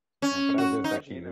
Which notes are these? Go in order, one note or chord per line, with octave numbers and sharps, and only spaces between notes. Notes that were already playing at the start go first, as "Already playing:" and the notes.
C#4
F#4
D#4